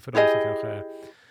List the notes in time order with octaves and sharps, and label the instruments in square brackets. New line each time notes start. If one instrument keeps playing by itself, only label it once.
[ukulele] E4 G4 G#4 D#5